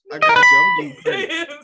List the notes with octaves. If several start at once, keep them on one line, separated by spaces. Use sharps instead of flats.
D#5
A#4
B4
B5